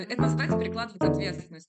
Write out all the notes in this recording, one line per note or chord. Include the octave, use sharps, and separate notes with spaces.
D#2 G#4 E5
F2 A3
E2 D3 D#4